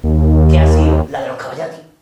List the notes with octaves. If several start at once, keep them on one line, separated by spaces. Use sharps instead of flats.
D#2